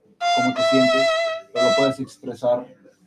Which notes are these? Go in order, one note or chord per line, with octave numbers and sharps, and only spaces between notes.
F5
E5
E5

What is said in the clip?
cómo te sientes, pero lo puedes expresar